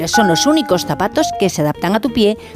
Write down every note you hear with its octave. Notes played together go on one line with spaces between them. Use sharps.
G#5 F#6
F5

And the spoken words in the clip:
Son los únicos zapatos que se adaptan a tu pie